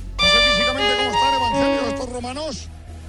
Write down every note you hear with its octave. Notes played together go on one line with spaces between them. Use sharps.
D5 D6
G#4
A#5
C#4